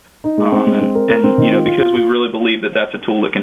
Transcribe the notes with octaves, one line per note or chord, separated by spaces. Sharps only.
D#4
G#3
C4
G#3
C4
A#4
A#4
C4
D#3
F4
F4
F4
F4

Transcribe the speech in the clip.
um, and and you know because we really believe that that's a tool that can